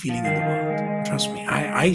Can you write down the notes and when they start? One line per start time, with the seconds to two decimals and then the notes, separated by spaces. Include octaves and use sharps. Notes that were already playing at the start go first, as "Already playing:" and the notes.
0.09 F3
0.24 D#3 F5
0.39 D#3
0.55 D#3
0.70 G#3
0.87 G#3
1.01 C#3
1.18 G#3
1.32 G#3
1.48 G#3
1.64 G#3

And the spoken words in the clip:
feeling in the world. Trust me. I, I